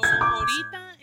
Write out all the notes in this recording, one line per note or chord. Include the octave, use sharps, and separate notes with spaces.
G#6
G6
D6